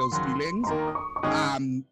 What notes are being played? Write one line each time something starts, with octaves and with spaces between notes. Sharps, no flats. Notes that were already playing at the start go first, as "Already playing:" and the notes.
Already playing: C6
D#2 C#3 F#3
C6
D#2 D#3 A#3 A#5
D#6
C#6
C#6
G#2 D#3 G#3 C#4 G#4 D#6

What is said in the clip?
those feelings. Um,